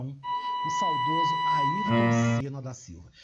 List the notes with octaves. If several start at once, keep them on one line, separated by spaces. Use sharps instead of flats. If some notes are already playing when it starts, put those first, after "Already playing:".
B5
A#2